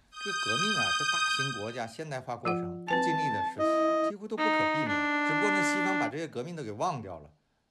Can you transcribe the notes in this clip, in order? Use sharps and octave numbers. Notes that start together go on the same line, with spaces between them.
D#6 G6
F3 F4 F#5
C4 B4 G#5 A5
E4 D#5
D#4
D4